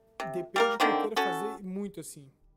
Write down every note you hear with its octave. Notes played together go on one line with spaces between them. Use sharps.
C3
G3 A#3 A#4
D3 D#3 A#3 C4
C#4 F#4 A4